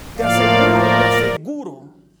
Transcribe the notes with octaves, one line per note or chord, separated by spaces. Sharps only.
A2 F3 A#3 D5 F5
A#4 D5